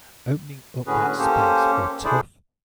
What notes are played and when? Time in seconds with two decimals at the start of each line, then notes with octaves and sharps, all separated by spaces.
0.87 A2 D3 C#4 F#4 G#4 B4
1.19 A#3 C#4 G4 A4 C5
2.04 D4 E4 G#4 A4 C5 D5